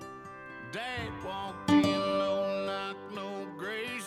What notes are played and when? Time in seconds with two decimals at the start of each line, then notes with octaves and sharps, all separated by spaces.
1.68 D4
1.83 D5